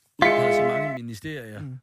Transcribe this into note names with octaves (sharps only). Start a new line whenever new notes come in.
G#3 F4 E5 B6 C#7